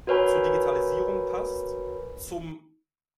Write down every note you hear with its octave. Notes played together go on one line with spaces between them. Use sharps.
F#4 A#4 B4 C#5 G#5 B5